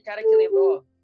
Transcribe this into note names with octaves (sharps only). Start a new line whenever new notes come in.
A4
G4